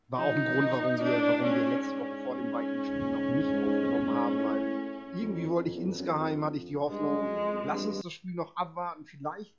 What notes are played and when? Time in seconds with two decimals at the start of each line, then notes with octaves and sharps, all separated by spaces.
0.17 F3 D#4
0.46 D#3
0.74 B2
0.82 C3
0.89 B2
1.01 A2 D4
1.44 G#2 C#4
1.85 C#4
3.53 G#2
3.82 G#2
3.91 A2
3.99 G#2
4.10 G#2
4.38 A2
5.21 F2
5.64 F2
5.76 E2
5.87 F2
5.98 F#2
6.06 F2
6.89 G2 G#3
7.11 F#2
7.32 F2
7.53 F2
7.74 G2